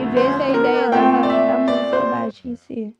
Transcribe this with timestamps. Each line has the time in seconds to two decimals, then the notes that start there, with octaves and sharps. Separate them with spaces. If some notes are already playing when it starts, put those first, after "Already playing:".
Already playing: F2 D3 A3
0.17 C5
0.54 A#4
0.92 A#2 A3 C4 G5
1.23 D5
1.30 E5
1.68 D5
1.93 C5